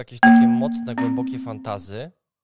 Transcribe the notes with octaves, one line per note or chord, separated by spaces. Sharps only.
A#3
C4